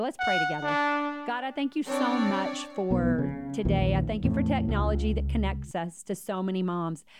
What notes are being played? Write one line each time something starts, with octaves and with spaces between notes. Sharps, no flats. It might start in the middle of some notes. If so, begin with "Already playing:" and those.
F#5
D4
C4 D4 C#5 D5
B1 B3
C#3
A#1 D#2 E3
E2 A2 C4
C#2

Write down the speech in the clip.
Let's pray together. God, I thank you so much for today. I thank you for technology that connects us to so many moms.